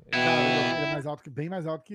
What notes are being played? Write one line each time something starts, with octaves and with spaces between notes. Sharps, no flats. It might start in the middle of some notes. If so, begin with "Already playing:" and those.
B2 E3 B3 E4 G5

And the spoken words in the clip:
Ele é Cara, bem ele é, ele é mais alto que bem mais alto que